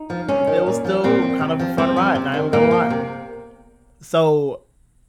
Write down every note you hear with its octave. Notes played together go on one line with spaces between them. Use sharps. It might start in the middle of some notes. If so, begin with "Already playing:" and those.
Already playing: D#4
F3
C3 C#4
D#3
A#2
F3
A#2 C4
F3
C3
F3
C3 C4
F3
C3
D#3
A#2 A#3
F3
C3